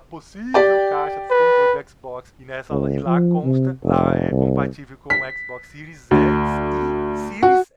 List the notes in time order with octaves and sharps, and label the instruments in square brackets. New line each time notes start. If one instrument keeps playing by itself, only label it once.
[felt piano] G4 D5 G5
[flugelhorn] B4
[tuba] C#2
F3
C3
F1
C2
[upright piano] B6
D2
F#4